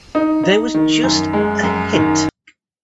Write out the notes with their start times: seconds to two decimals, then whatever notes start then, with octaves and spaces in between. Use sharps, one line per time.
0.15 D#4
0.43 D#4
0.74 D#3
1.03 F#2
1.33 G#3
1.63 F#2
1.94 D#3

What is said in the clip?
there was just a hint,